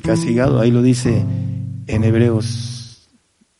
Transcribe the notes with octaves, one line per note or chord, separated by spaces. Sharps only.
E3
B2
G#2 C3 F3
G#2 B2 A#3